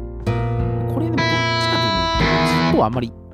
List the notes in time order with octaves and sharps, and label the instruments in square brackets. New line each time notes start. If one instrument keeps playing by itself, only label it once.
[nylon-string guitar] A#2 B3
[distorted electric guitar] E4
[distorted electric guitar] E2 E4 [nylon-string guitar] D#3